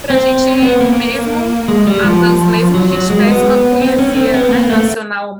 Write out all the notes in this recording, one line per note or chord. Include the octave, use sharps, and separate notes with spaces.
C4
B3
A#3
G#3
G3
F3
F#3
F#3
G#3
B3
C4
C#4
C4
B3
A#3
A3